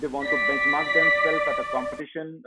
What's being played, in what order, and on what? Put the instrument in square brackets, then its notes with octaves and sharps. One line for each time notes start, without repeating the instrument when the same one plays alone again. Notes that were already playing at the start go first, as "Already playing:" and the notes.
[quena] D5 [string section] B6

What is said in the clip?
they want to benchmark themselves at a competition,